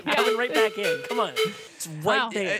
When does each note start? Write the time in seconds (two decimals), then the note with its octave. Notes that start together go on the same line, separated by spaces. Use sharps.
0.18 G#4
0.24 A4
0.55 A4
0.84 B4
1.10 G#4
1.14 A4
1.37 A4